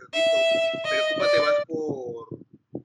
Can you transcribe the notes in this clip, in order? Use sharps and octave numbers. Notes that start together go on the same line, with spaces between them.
E5
D#5
D5